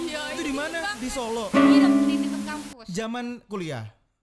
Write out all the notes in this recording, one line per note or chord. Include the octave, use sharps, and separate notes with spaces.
G#3 C#4 D4 E5